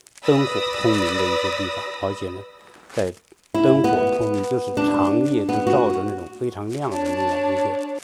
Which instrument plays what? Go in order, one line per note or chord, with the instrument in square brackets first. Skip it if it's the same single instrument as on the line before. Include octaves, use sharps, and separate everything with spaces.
[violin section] B4 D5 B5 D#6 E6 A#6
[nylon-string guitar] E4
B3
D4
B3
F#4
[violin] D4 C#5 [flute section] A5